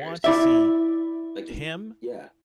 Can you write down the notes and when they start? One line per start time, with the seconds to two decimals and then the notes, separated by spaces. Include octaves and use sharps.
0.24 E4 D5 E5